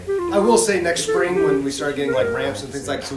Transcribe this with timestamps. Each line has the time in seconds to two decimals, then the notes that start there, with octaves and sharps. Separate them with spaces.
0.08 G4
0.19 F4
0.29 E4
0.40 F4
1.08 A4
1.17 G4
1.25 F4
1.34 G4
2.08 A#4
2.14 C5
2.21 A#4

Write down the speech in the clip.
I will say next spring when we start getting like ramps and things like so